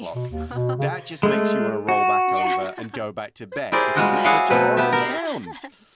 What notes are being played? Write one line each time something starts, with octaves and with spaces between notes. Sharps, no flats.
B2
D#2
B2
C#3
G#3 A3
F#4
E4 G4 G#4 A#4 C5 D5
G3 G#3 F4 F#4 D5 D#5
E4 F#4 G#4 C#5 D5 F5
B2 A3 C4 B4
B3 G4 E5 A5
A#4